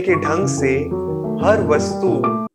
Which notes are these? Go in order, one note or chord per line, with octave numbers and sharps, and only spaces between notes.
G2
C#6
E3 D6
C#3
F2
F2
F#3
D#3
A3
F#2
A#2
G3
G3
A#2
A3 D6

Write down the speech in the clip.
के ढंग से हर वस्तु